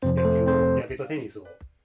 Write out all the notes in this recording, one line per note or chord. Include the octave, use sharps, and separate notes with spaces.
F2 C3 F3 C4 C5
C5
A3 A4
C4 C5